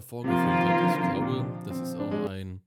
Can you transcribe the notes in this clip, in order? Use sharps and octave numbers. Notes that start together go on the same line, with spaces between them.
C3 F3 A#3 F4
D#3
D3
C3
A#2
F3
C4
D4
G#3